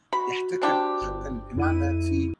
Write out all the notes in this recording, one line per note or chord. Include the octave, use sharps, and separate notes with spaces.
F#4 B5
C4 D4 G4
G1
F2 E4 D#7